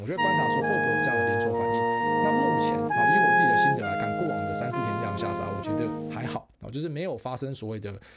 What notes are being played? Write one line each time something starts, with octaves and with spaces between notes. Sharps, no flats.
G#2 D#3 A#3 A#5
G#5
A#2 A#3
A#5
G#2 D#3 A#3
C3 F3 G#3 G#5
G#2 D#3 G#3 F5
F5
C3 F3 G#3 F4
F4
G#2 D#3 A#3 D#4